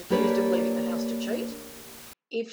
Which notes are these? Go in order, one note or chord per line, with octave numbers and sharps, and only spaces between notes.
A#3 D4 G4 B4 C#5 D5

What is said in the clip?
accused of leaving the house to cheat. If